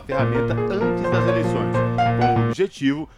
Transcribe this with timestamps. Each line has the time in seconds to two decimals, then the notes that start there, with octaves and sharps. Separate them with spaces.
0.12 C5
0.19 A#2
0.35 A#4
0.50 A#2
0.57 G#4
0.81 F3 A#4
1.04 C5
1.12 A#2
1.17 C5
1.28 C#5
1.44 F3
1.74 A#2 C5
1.98 F5
2.06 A#2
2.21 F#5
2.36 A#2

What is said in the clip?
ferramenta antes das eleições, com o objetivo